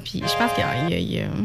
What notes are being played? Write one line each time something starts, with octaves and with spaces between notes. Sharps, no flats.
G#4 C5 D5 D#5 F5 G5